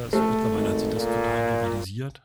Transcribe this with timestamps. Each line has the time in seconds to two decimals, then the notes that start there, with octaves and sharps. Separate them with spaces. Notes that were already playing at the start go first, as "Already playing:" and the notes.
0.13 A3 A4
0.51 G#1
0.95 A#2